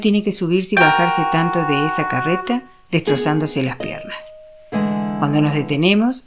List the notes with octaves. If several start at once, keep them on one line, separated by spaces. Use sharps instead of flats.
F#4 A#4 G5
B3 G#4
D#5
D3 E3 G#3